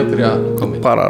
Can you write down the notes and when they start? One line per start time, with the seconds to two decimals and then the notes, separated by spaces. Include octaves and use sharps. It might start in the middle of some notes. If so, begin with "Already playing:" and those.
Already playing: A#2 G#3 G#4
0.15 G#4
0.24 A#4